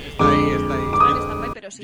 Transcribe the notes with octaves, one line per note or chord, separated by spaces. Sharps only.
F2 D3 G#3 D6
D6
D#6